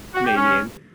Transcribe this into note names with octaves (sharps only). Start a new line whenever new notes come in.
F#4
G4
C#4